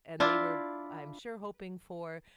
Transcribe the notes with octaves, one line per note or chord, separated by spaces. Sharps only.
D4 E4 F4